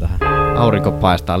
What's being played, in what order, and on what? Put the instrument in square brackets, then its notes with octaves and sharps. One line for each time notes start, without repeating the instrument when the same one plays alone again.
[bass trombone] D3 [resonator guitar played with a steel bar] G#4 C5 A5